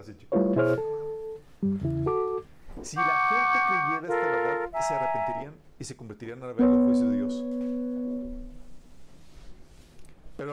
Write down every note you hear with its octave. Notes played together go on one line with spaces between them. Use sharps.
G3 A3 E4 F4 B4 C#5
B2 E4 G#4 C5 C#5 F6
A4
G2 G3
E2 C#3 E4
F#4 A4 D6
F#5 C#6 D6 G6
F4 A4 A#4
E5 G#5 A#5
B3 B4 C#5